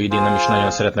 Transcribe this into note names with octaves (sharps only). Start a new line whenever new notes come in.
F4 G#4 C5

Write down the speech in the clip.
idén nem is nagyon szeretne